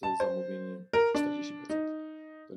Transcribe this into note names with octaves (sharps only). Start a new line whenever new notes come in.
A5
C5
A#4
D4
D#4